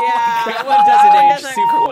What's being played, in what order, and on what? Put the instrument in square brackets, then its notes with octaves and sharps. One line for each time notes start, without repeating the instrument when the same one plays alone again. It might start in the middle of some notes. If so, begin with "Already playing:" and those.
Already playing: [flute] A#5
G#5
A#5